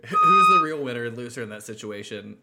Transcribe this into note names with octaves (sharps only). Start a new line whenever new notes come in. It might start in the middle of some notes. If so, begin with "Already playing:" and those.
D#6